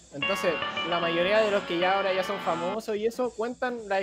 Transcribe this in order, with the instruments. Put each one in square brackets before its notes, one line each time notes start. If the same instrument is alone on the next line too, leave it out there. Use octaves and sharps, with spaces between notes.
[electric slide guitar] A2 [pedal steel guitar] C#5
[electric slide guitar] F#3
[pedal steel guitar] D5
[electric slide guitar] F#3 [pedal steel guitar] D5
[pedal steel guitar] D5
[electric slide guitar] B2 [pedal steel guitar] C#5
[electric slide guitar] C#4
F#3
[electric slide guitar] F#3 [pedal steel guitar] D5
[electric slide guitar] A3
B2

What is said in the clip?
Entonces, la mayoría de los que ya ahora ya son famosos y eso cuentan las